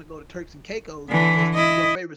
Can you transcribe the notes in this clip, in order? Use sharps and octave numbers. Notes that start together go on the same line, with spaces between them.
D3 E3
E4 D#5